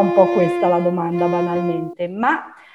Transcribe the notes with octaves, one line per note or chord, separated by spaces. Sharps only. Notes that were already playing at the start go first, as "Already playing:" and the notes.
Already playing: F4
F4